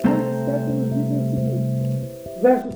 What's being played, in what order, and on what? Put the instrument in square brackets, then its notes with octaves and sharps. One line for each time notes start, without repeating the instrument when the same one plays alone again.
[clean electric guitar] C2 A3 C4 A4 C5 A#5